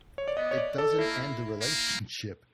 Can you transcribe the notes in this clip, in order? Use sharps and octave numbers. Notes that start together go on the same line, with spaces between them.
C#5
D5
B3 D#5
C#5
D5
A4
A#3 E4
A#3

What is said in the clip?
It doesn't end the relationship.